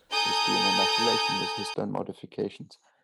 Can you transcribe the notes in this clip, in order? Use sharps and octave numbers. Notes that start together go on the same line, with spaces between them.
A4 G#5 A#5 D#6 G6